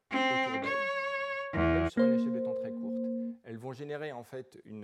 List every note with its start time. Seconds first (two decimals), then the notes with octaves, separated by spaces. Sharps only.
0.11 C4
0.65 C#5
1.53 E2
1.97 A#3 C5